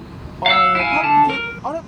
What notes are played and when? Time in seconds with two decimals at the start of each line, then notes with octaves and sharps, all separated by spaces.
0.46 F5 F#5 E6
0.75 E4 F5 G#5
1.02 D3 A5
1.30 A#4